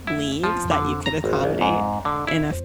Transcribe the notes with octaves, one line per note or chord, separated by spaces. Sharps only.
E4
F3
D3
A#5
G#1
A#1
G#2
D3
E4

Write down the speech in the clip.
leaves that you could accommodate enough